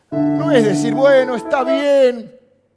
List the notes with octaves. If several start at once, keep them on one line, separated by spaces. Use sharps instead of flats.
D3 E5
D3
D3
E4
A4
E4
E5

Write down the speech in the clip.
No es decir, bueno, está bien,